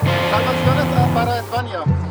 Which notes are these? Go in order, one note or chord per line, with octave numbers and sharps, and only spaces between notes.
E2 C5 F5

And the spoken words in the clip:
Salvaciones a- para España.